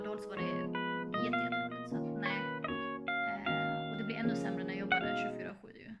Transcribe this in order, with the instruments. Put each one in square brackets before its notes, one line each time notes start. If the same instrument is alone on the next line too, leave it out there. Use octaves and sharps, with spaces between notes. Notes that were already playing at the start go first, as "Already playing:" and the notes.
Already playing: [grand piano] G#3 D#4 G#4 B4
[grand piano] F3 G#3 B3 [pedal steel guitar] C#5
[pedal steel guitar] B4
[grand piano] B2 A#3 F4 [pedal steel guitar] D#5
[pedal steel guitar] F5
F5
D#5
[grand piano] D#3 A#3 C#4 F4 A#4
[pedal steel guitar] C#5
B4
D#5
[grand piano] A#3 C#4 F#4 A#4 [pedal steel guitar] C#5
[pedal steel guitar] F5
[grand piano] D#3 A#3 C#4 F#4 [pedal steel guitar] F5
[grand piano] C#3 F3 A#3 C#4 G#4
[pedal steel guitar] F#5
[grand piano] B2 G#3 D#4 F#4 [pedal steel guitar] F5